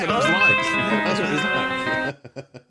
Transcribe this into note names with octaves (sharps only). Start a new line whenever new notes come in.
G#3
C5
C5
E4
G#3
D#4
G#3
F#3
C5
C4
C4
D#4